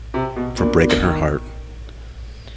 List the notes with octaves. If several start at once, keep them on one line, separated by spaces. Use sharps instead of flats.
C3
B2
A#2 B3 D4 F#4 A#4 D5
D#3